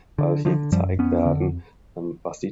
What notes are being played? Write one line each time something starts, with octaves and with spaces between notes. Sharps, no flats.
D3
D3 D#3 F3
F#2 F3 G3
F2 B3 C#4
D3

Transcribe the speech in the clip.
weil hier gezeigt werden, ähm, was die